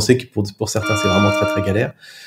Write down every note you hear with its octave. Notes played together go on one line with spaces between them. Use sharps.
D#4 D6 F6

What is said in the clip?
sait que pour, pour certains, c'est vraiment très très galère.